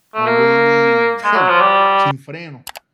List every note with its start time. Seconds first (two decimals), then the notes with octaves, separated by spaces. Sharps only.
0.15 A3
0.26 A#3
1.24 G#3
1.36 F#3
1.48 F3
1.61 G3